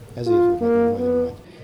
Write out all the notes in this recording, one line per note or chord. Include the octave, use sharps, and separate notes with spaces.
F4
A#3
B3